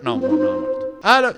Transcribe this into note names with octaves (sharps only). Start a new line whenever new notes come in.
F4
C4
C5
D#4
C5